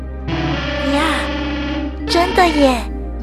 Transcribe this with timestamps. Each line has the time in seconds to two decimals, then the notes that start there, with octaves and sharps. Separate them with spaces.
0.28 D3 E3
0.52 C#4 D4
2.08 A4 A#4